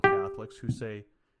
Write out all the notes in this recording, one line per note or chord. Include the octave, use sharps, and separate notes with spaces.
G4